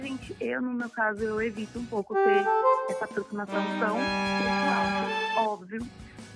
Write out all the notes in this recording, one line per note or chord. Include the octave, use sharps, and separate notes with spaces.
G4
A4
C5
G3 D#4
G3 G#5
A4 A5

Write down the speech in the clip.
gente, eu no meu caso, eu evito um pouco ter essa aproximação tão pessoal. Óbvio